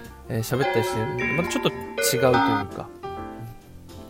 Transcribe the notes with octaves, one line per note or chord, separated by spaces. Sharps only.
F#4 C#5 G5 G#6
A#3 G4 A#6 D7
A5
A#4 C#5 F#6 C7
C#4 G5 A#5 D#6 F#6